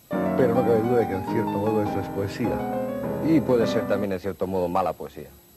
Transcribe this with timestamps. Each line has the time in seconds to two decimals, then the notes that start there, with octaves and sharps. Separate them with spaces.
0.11 F#2 D#3 F#3 A#3 C#4 D5
0.26 E5
0.55 G5
0.69 C2 A#2 G3 G5
0.84 F#5
0.99 G5
1.14 G#5
1.27 G#2 D#3 G#3 A#5
1.47 A5
1.66 G#5
1.86 F1 F2 C3 D#3 G5
2.44 C#2 B2 G#3 C4 G#5
2.59 F#5
2.73 C5
2.88 C#5
3.03 F1 F2 C3 E3 G#3
3.61 C2 B2 G3 B3 D5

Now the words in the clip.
Pero no cabe duda de que en cierto modo eso es poesía. Y puede ser también en cierto modo mala poesía.